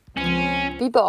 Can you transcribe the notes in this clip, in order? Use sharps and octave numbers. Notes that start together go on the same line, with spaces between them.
C#2 F3 C4 C#4